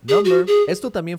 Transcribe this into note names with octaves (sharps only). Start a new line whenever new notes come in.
G#4
F#4
G#4